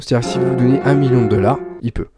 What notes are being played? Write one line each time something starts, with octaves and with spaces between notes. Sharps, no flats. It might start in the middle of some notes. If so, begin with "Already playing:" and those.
F#2 F3 G#3 F4
F#4
F4
F#4
F4
F#4
F4
F#4
F4
F#4
F4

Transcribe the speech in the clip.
C'est-à-dire que si vous donnez un million de dollars, il peut.